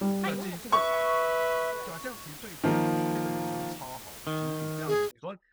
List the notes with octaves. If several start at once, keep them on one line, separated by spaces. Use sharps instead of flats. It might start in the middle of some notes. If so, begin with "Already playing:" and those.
G3
B4 E5 C#6
D#3 F3 A#3
D#3
G#4